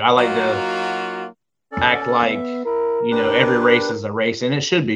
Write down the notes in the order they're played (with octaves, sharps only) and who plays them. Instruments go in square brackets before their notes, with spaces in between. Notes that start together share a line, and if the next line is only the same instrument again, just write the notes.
[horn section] F#3 A#3 D#4 F4 F#4
[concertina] C#4 A4 D5
[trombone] B3 [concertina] E5
[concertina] E4 [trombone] A#4
[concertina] D4 G4 B4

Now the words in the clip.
I like to act like you know every race is a race, and it should be.